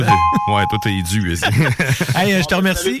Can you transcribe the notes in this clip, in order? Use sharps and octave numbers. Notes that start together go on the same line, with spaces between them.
G#5 C6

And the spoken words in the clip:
toi, t'es- ouais, toi, t'es dû. Hey, euh, je te remercie.